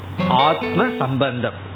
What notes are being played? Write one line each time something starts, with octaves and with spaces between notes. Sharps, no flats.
E2 F#3 C5 C#5
A#4 C#5
B3 A4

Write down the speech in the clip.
ஆத்ம சம்பந்தம்.